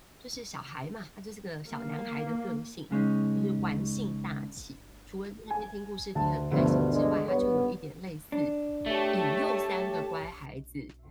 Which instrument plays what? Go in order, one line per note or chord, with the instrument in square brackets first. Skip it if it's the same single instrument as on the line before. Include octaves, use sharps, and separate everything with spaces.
[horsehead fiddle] A#3
[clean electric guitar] C#3 G#3 C#4 D#4
[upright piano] G#5
D2 A5
[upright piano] D2 G2 B2 [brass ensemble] F3 A3
[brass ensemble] D3 G#3
[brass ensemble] G2 B3 [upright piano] C#5
[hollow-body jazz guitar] D4
[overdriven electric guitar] A3 [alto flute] G4 [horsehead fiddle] C#5 A5